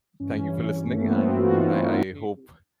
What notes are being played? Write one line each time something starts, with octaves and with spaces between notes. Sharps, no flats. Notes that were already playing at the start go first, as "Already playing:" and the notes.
G2 E3 C#4
A3
A#3
B3
C4
F#4
F4
E4
D#4